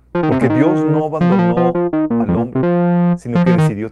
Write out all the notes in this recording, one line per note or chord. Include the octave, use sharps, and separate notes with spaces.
F3
D#3
C3
A#2
D#3
F3
G3
F3
F3
F3
D#3
A#2
F2
A#2
C3
F3
F3
F3
D#3